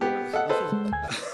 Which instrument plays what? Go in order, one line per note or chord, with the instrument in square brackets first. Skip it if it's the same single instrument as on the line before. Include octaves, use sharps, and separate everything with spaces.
[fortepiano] B3 G4
[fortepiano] A4 F#5 [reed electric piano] D#5
[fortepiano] A4 B4 C5
[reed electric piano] G#3
D2 G#5 G#6